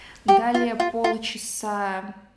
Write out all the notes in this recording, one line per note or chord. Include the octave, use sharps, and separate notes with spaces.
G4
F4
F4
F4